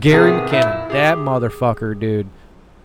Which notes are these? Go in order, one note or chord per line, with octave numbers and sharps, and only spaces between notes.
A2 C3 D#3 B3 G#4
A#2 E4
G4 G#4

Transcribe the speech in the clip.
Gary McKinnon, that motherfucker, dude.